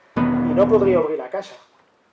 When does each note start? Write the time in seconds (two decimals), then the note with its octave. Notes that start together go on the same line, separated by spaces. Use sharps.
0.16 E1 D#3 B3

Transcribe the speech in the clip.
i no podria obrir la caixa.